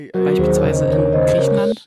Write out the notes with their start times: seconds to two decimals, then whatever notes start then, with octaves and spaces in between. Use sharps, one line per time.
0.14 F#3 F#4 A#4
0.38 D#2 G#4 C5
0.55 A#4 C#5
0.64 C#3
0.72 C5 D#5
0.88 D#2 A#4 C#5
1.12 C#3 C5 D#5
1.37 C#3 A#4 C#5